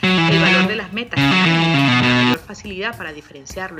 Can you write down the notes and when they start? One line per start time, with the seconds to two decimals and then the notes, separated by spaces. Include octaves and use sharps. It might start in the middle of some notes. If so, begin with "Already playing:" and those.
0.04 F#3
0.18 E3
0.31 E3
0.46 F#3
1.17 C#3
1.31 F#3
1.45 E3
1.74 C#3
1.88 B2
2.03 B2